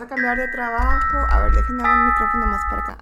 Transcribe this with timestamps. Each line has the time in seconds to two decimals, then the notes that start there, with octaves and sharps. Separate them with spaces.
0.17 G6 G#6 A#6 B6
0.91 E6 A#6
1.84 G#5 D#6 E6 A6 B6